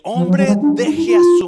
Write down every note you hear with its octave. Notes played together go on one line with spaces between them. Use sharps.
F3
F#3
G3
G#3
D4
D#4
E4
F4